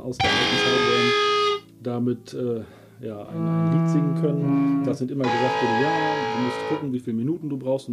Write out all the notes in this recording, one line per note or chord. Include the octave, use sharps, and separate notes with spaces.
G#4 G5
E3
C#3
A4 B4 G#5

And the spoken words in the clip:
aus der alten Zeit, werden damit äh, ja, ein, ein Lied singen können. Das sind immer gesagt wurde, ja, du musst gucken, wie viele Minuten du brauchst, du